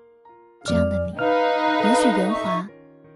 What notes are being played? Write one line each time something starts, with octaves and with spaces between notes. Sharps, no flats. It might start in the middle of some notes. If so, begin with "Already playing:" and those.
F2 D5 F6
D#4 B4 F5 F6
A4
E5 C#6